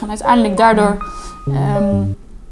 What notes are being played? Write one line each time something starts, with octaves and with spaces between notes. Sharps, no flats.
C#5
C6
F#3
D#6
C#3
D5
G2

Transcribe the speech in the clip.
En uiteindelijk daardoor... Um,